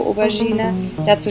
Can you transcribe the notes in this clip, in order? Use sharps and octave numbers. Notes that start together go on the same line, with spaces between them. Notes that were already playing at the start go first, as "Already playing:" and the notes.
A#3
G#3
A#3
G#3
F#3
D#3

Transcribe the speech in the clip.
Aubergine, dazu